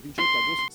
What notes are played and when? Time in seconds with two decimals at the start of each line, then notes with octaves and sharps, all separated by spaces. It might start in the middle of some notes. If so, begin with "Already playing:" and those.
0.18 C6